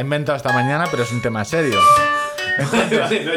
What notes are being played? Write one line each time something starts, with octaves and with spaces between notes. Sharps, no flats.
G#5
C#5
C#5
D5
D4
F#4